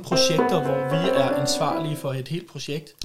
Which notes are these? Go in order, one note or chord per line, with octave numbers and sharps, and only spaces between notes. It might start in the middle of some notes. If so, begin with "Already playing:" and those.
C4
B3
C4
C#4
C4
C#4
D4
E4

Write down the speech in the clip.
projekter, hvor vi er ansvarlige for et helt projekt.